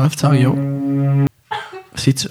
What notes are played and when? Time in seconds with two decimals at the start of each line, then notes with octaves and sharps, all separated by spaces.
0.24 C#3
0.74 C#3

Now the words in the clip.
einfach zu sagen, ja, sitz